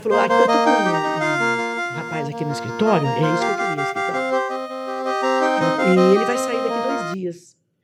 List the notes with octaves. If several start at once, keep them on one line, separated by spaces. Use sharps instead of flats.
A#3 C5
A#3 C5
A#3 D#5
D#4 G5
G4
A#5
D#4
F4 F5
A#3
F4
F4
A#3
A#3
A#3
F4
A#3
A#3 D#5
A#3 A#5
F4 C5
G4 F5
G4 F5
G4 F5
G4 F5
C4 F5
G4 C5
C4 D#5
C4
G4
G4 D#5
C4 A#5
D#4 G5
C4 D#5
C4 F5
C4 D#5
G4
C4
C4
A#3
F4